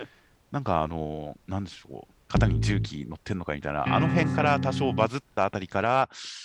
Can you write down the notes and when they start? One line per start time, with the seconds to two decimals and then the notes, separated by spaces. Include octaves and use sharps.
2.35 A1
3.86 F#2 C3